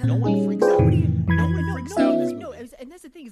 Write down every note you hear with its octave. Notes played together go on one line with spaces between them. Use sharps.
A#2 C4
G3 C#4 D#4 G#4
F4 G#4 B4 C5 D5 G5
F2 A2 C3 D#3 E3
F2 E3 B5 G#6
B3 C#4 D#4 F4 E5